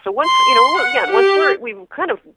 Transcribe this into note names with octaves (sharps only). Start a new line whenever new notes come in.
C6
F#5
G4